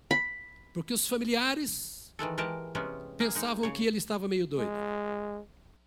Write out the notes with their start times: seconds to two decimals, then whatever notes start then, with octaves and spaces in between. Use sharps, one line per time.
0.11 B5
2.19 D#3 E3 G#3 A4
2.38 E3 G#3 G4 A#4 A5
2.75 C3 G3 G#3 B3 C#4
3.20 A#3 G#4
3.35 G#3 D#4
3.63 C#3 C#5
4.58 G#3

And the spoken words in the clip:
Porque os familiares pensavam que ele estava meio doido.